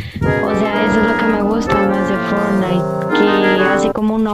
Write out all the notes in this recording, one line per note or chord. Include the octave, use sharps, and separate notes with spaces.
B2 G#3 C#4 G#4 A#4
G4 A4
A4
A2 E3 G3 A#3 D4 G#4 A#4
D#3 G3 B3 D4
C#3 F3 A#3 C#4 G4 A4
F4 G4
A2 F3 A#3
C3 D#3 F#3
D#3 G#3 B3 D4 D#4 F4
D#4 F4
G#4 A#4
D3 G3 C4 F#4 G#4